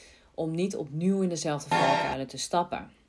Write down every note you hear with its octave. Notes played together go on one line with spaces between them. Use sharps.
E2 G2 F4 A5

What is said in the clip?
om niet opnieuw in dezelfde valkuilen te stappen?